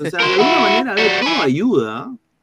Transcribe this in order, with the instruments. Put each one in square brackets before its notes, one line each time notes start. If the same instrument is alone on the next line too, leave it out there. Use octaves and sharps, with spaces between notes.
[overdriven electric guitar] A#4 C5
E4 F#4
G3 F#4
B4 G#5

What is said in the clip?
O sea, de alguna manera, a ver, todo ayuda.